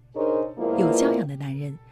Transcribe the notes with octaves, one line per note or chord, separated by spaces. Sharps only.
D4 D#4 G#4 A#4 C5 C#5
A#2 F3 G#3 A#3 B3 E4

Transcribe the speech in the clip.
有教养的男人